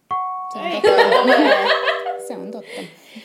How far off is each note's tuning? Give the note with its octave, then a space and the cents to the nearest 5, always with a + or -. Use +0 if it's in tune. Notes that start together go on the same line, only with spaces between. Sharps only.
F#5 +0 C#6 +0
G4 +5 B4 -25 D5 +5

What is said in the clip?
Se on totta. se on totta.